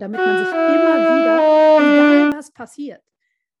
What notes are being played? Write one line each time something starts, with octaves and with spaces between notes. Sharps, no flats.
F#4
E4
D#4
D4